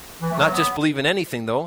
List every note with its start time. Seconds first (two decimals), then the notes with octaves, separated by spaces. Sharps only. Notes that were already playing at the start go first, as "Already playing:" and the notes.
0.21 E3
0.31 A3
0.37 F#3
0.52 B3